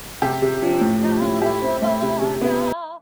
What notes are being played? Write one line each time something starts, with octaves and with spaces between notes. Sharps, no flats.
C3 G4
C3
F3
A2
F3
A2
A3 G4
C4
A3
C3
C3
B3